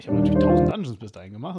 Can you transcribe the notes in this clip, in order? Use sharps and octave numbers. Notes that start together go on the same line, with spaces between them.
D#2 D#3 G3 D4
D4
C5
F4